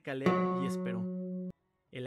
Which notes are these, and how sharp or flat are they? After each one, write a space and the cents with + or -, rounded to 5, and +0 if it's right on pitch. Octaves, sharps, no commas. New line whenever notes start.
F#3 -20